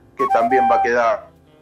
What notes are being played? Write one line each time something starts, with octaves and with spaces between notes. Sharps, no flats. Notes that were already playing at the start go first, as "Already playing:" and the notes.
C#6
G5
F5
G5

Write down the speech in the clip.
que también va a quedar,